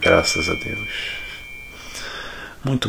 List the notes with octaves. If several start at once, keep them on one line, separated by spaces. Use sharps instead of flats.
C#7 D7 G7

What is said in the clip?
graças a Deus. Muito